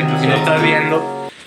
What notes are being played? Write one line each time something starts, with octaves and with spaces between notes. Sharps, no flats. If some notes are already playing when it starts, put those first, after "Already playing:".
Already playing: C3 D#3 F#3 D#5 G#5
F#5
F5
A#4
C5
C#3 F#3 A#3 F4 C#5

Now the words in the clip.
Entonces si no estás viendo,